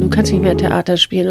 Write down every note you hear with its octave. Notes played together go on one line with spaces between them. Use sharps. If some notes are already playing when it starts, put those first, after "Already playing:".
Already playing: E2 D#3 A3 C#4
G#4
F#4 A4
E4 G#4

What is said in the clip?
du kannst nicht mehr Theater spielen.